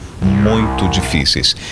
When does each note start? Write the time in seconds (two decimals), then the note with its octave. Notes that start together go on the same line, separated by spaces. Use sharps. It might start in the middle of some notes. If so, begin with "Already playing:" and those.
0.22 C2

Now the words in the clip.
Muito difíceis.